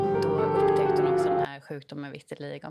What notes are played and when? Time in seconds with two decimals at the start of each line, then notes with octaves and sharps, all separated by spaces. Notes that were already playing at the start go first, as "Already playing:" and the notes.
Already playing: G#1 G2 D3 F3 G4
0.15 A#4
0.38 A4
0.56 G4
0.62 G#4
0.85 F#4
1.03 F4
1.21 F4